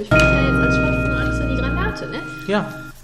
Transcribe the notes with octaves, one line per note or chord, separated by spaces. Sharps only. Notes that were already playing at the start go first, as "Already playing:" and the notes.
A#1 C3 D#3 E3 D#4 F6 D#7